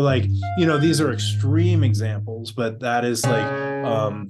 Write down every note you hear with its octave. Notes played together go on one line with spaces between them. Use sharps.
G2
F5
G6
G#2
C#3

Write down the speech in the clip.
like you know these are extreme examples but that is like um